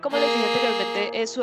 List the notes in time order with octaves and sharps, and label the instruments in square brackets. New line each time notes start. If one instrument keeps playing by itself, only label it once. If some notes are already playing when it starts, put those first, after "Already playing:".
[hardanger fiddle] A#3 G#4